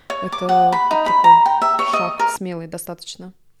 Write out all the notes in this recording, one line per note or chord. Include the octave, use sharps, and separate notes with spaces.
C#5
D6
F#5
B5
D#4
B5
A#5
G5
E5
C#5
D#5
A#4